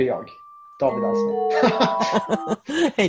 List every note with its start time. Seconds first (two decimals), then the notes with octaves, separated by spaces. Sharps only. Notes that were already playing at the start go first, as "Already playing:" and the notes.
0.13 D6
0.89 G#3 A#4 A#5 C#6
1.29 A4 F#5
1.69 E5 G5 B5 C#6
2.27 E4 G5 D#6